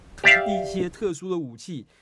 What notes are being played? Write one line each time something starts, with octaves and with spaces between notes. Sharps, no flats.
G4 D5 E5 F5